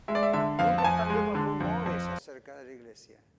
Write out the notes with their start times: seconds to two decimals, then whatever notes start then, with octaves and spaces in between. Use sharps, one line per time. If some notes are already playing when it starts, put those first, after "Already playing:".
0.08 G#3 E5
0.15 D5
0.23 E5
0.33 D3 E5
0.59 F2 F5
0.78 A5
0.84 F2 G#5
1.10 G#3
1.35 D3
1.60 F2
1.86 F2